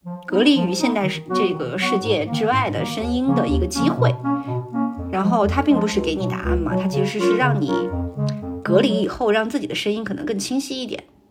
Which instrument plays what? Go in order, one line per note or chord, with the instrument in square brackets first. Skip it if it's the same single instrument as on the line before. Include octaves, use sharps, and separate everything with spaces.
[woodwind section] F3
B3 D#4
F3
B3 D#4
D#3
F#3 B3 F#4
D#3
F#3 B3 F#4
G#2
D#3 A#3
G#2
D#3 A#3
D#2
C#3 F3 A#3 C#4
D#2
C#3 F3 A#3 C#4
B2
A#3 C#4
B2
A#3 C#4
F2
F3 G#3
F2
F3 G#3
C#2
B2 F#3
C#2
B2 F#3
C#3
F#3 C#4 F4 A#4
C#3
F#3 C#4 F4 A#4
F2
C#3 G#3
F2
C#3 G#3
F#3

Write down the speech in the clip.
隔离于现代世这个世界之外的声音的一个机会。然后它并不是给你答案嘛，它其实是让你隔离以后，让自己的声音可能更清晰一点，